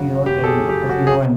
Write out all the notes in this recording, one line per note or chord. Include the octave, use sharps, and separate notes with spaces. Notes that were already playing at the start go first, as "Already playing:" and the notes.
Already playing: F#2 C#3 F#3 F#4
F#2 G4
A4
G#4
C#3 F#3 G4
F#4
G#4